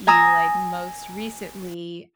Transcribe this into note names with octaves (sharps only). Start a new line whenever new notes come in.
G#5 A#5 D#6 E6